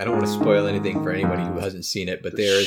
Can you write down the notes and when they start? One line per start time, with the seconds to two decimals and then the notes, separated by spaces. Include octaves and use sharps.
0.08 F4
0.13 G#2 G#4
0.41 D#3
0.68 G#2
0.95 D#3
1.23 F2